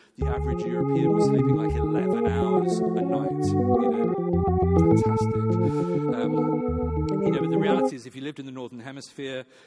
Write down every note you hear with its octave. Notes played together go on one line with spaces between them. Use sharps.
D2 G#4
D2
F3
F3
C#3
E3
G#3
C#3
C3 G#4
D#3
D2
D#3
F#3
A#3
F2
F#3
F3 F#4
A3
F3
C#4
D3
D3
G2
B3
A#3 G4
A#3 G#4
F3 F#4
G4
F3
F2 G4
F2 F#4
F2 G4
E3 G#4
A2 A4
A2
A2
A2
F3
D3
F3
D3
B3
D#3
B3
B3
D#2
D#2
D#3
G3
E3 G#4
E3
G3
C4